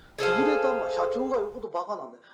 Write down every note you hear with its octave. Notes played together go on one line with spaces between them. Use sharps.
G#4 A4 C5 F5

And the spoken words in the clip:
潰れたのは社長が言うことバカなんだよ。